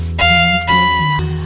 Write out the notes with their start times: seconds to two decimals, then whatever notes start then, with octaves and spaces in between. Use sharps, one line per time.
0.18 F5
0.68 B5